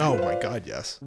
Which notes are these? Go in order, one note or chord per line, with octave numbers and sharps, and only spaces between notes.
F4 B4 C5 D5 F5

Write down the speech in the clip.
Oh my God, yes.